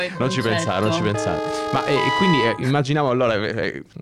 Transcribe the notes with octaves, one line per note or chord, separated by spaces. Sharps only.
C5
D#4 G#4 A4 D#5
B5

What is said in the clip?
Non ci pensare, non ci pensare. Ma eh, e quindi eh, immaginiamo allora, eh, eh,